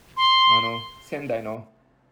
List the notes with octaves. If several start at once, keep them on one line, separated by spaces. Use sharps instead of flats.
C6